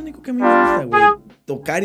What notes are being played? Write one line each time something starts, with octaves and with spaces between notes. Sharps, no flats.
G3 D4 F4
G#4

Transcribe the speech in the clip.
único que a mí me gusta, güey. Tocar